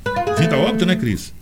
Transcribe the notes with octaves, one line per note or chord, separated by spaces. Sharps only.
B4
F4
G#4
A3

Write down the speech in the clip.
vindo a óbito, né, Cris?